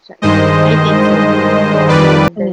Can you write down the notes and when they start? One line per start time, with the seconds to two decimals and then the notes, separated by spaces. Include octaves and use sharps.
0.22 G2 D#3 G#3 C5 D#5
1.88 F2 D#3 G3 B4 D5